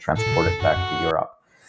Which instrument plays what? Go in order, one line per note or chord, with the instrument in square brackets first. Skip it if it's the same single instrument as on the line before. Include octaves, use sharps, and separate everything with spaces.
[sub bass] A2 [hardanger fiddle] A4
[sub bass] A#2
C3
F#2
[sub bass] G2 [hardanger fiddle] F#4
[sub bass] F#2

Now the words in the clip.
transport it back to Europe.